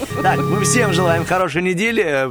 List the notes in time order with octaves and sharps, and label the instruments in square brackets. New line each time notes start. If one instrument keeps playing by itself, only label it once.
[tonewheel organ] G#2 C#3 F3 G#4 D6 A#6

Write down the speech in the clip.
Так, мы всем желаем хорошей недели.